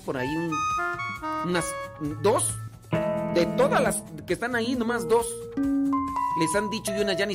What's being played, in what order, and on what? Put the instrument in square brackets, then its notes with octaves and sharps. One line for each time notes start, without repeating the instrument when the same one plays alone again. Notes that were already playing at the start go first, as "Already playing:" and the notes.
[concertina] A5
D#6
F4
C#6
D#4
C#5
[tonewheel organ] A2
[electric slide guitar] E3 G#3 A3 A4 D#5
[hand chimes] A#3
A#4
C#4
C6
B5
E5